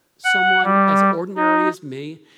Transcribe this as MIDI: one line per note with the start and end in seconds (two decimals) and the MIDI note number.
0.25 0.62 78
0.64 1.11 55
1.36 1.68 63